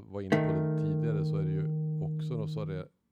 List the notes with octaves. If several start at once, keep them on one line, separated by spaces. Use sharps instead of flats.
D#3 A3